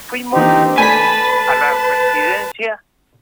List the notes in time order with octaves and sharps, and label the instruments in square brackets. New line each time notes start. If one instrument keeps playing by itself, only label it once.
[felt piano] E3 A#3 D4 [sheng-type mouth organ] C4 D#4 G4
[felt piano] A3 A4 D5 [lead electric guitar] B4 [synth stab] G#5 B6 [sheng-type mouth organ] A5